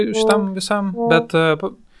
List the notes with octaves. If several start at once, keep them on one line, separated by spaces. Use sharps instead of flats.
A3
A#3